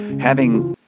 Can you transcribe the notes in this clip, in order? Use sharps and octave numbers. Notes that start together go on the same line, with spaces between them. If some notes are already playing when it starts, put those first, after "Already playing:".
Already playing: G#3
C#3
C#3
E3
F4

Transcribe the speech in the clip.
having